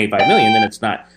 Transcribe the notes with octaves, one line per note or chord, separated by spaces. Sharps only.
G5